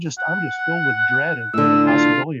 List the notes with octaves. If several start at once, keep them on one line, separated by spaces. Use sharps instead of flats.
F#5
A2 D3 E6
F4